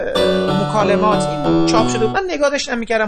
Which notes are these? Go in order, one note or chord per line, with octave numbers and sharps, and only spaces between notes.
F#2 B4 D5
D3
F#2
D3
E2
B2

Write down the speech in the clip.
مکالمات این چاپ شده من نگاه داشتم می‌کردم.